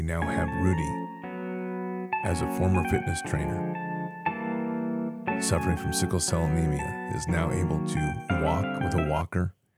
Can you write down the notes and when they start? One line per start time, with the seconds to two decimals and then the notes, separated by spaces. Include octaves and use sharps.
0.22 F3 A3 C#4 G#5
0.48 A5
0.73 A#5
1.24 F#3 B3
2.13 A5
2.24 F#3 A#3 C#4 G#5
2.74 G#5
2.85 G5
2.94 F#5
3.02 G5
3.25 D3 F3 G#3
3.75 A5
4.26 E3 G3 A#3 A5
5.27 F#3 A3 C#4 A5
5.53 G#5
5.77 G5
6.28 F#3 B3
6.79 A5
7.29 D#3 F#3 A#3
7.97 G5
8.30 D3 G3 C4 F5
8.47 E5
8.64 F5
8.81 G5
8.98 E5
9.06 F5